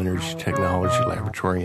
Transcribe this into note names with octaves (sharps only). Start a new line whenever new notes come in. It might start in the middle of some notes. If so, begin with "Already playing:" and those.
D#3
E3
C#3 C#5
B2 D#5
A2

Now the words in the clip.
Energy Technology Laboratory